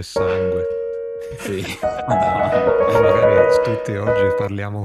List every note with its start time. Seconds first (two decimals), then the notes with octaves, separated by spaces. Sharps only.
0.16 A#4 C#5
1.83 D#5 F#5
2.10 E5 G#5
2.27 E5
2.39 D#5 F#5
2.52 B4 D#5
2.67 A#4 C#5
2.80 A#4 C#5
2.95 A#4 C#5
3.03 D#5
3.09 A#4 C#5
3.22 B4 D#5
3.36 B4 D#5
4.07 B4 D#5